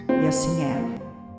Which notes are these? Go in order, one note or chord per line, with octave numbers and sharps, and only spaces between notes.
C4
A#3